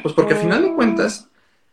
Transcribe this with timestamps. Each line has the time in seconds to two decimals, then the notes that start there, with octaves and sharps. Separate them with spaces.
0.22 G#3
0.62 E4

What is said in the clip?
Pues porque al final de cuentas,